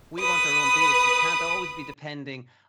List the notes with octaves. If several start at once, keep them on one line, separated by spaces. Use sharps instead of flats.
B4 D#6